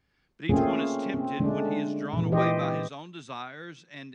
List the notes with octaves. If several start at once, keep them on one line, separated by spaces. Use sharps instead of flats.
A3 A#3 C4 C#4 F4 G#4
C4
D3 G#3 A3 D4
A#2 E3
E3 G4 C5 D#5